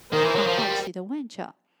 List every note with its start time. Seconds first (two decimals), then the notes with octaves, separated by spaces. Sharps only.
0.13 D#3 A#4 C5
0.25 E3
0.36 F#3
0.47 F3
0.58 G3